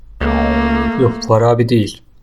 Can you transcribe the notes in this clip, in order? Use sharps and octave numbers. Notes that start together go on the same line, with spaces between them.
C#2 A3 A#3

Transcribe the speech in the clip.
yok Farabi değil.